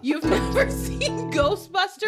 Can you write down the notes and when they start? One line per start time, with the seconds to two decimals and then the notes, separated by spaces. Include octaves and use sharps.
0.24 A#1 B2 E3 C4 A4
1.08 E4 A4 A5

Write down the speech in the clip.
You've never seen Ghostbusters?